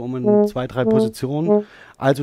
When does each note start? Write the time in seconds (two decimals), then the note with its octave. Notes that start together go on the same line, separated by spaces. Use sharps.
0.25 G#3
0.86 A3
1.47 G#3